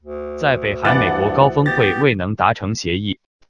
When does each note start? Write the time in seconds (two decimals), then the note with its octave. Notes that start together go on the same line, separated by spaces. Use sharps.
0.03 D2
0.85 G2 E3 F#5 D6 A6
1.66 B3 G4 A6 A#6